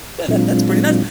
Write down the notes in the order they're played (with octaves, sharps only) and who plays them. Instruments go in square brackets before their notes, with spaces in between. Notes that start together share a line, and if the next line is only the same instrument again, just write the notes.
[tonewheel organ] A#2 F#3 G#3 C4 D4 F4